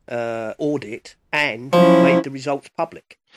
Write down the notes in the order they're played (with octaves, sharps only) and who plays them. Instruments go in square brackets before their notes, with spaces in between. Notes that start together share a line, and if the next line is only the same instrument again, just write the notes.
[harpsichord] F3 [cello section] F#3 C#4 E4